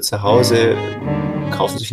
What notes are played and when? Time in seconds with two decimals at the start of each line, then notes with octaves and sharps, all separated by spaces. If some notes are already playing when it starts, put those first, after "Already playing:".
0.25 G#2 C3 D#3 D4 D#4
0.71 D#4 G#4
1.03 D#2 D3 D#3 F#3 G3
1.44 G#2 C#4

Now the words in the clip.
zu Hause, kaufen sich